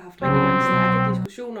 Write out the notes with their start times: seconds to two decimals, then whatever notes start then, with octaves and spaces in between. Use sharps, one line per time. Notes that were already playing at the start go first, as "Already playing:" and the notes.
0.23 C2 C#3 F#3 C4
0.63 B2 F#3